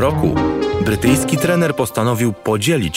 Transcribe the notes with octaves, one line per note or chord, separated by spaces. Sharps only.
D3 D#3
G#3 C4 C#4 D#4 G4 A#4
G#4
B2 D3 C4
D5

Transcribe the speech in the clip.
roku brytyjski trener postanowił podzielić